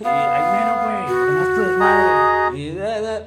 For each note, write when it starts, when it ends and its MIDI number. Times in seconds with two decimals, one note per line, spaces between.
0.04 1.24 59
0.04 0.97 77
1.08 2.53 66
1.80 2.48 68
1.80 2.48 75
1.80 2.48 82